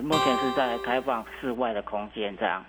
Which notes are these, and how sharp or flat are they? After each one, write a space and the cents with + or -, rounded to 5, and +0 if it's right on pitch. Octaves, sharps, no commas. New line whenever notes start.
G4 -5 C5 +0